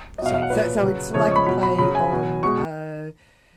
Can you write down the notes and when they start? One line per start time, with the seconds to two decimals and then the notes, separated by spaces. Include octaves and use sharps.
0.18 F#3 D#5
0.22 B2 F5
0.34 F5
0.42 F#5
0.50 A#2 F#3 B4
0.82 C#3 F#3
1.14 C#3 F3 G#3 C#5
1.25 D#5
1.31 C#6
1.36 B5
1.46 B2 F#3 B5
1.63 B5
1.78 C#3 F#3 B5
1.95 G#5
2.11 B2 F#3
2.43 B2 G#3 C#6